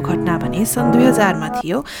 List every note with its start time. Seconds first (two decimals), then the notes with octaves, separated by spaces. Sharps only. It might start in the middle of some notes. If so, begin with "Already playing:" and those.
Already playing: C#3
0.08 A2
0.42 B2
0.76 D3 C#4
0.85 E3
0.93 G3
1.01 A3
1.44 B3